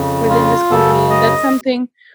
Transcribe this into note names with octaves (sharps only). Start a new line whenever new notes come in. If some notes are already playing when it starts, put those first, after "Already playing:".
Already playing: F2 C#3
F4
F#2 C#3 A4
D#5